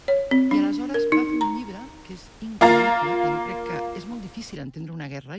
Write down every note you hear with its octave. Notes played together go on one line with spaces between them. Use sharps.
C#5
C4
D4
A#4
D#4
A#5
A#3 F4 F5 A#5 A6